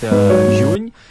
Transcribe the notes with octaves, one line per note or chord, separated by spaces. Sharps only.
G#2 B4
F#3 C#5
G#2